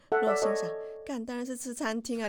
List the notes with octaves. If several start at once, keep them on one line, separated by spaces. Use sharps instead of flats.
A4 E5 F#5
C#5 D5 E5
A4 C#5 D#5